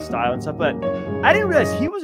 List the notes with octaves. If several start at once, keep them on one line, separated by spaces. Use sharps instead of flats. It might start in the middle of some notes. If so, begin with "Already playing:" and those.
Already playing: D#2 D#5
C#3 F#3 A#3
D#2
C#3 F#3 A#3
F#1 C#5
F#2 C#3 G#3
F#1 C#5
F#2 C#3 G#3 D#5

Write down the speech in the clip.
style and stuff. But I didn't realize he was